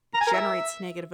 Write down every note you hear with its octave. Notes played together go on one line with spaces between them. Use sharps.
A#5
G#5
A#4
E5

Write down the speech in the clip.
generates negative